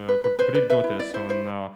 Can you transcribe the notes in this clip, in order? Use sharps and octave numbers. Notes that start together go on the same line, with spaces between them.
B4
B4
B4 C5
B4 D5
B4 E5
E4
E4 D5
E4 C5
E4 C5